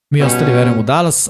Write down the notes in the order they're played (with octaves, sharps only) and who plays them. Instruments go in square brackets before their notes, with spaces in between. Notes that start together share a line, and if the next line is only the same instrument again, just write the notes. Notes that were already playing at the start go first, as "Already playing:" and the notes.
[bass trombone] B2 [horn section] G3 C#4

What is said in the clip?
Mi ostali verujemo u Dallas.